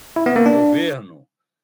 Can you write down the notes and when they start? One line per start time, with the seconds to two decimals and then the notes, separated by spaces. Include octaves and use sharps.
0.16 E4
0.26 B3
0.36 A#3
0.46 D4